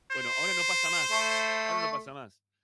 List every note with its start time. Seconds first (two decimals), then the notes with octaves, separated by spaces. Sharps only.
0.12 C5
1.11 A3